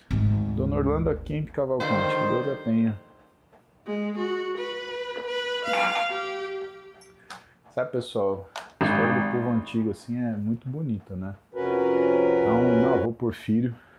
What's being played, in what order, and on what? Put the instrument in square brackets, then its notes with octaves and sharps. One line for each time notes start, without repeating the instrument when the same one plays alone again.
[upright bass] G#1 D2
[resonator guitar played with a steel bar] F2 D3 G3 [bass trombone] D#3 [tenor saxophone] C5
[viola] G#3
F#4
B4
B4
F5
G4
[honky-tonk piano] G#1
[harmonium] F2 C3 C#4 F#4 A#4 B4